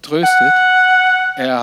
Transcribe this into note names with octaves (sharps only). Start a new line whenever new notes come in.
F#5